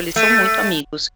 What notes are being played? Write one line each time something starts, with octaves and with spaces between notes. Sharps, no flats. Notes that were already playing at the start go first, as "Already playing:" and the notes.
A3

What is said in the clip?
Eles são muito amigos.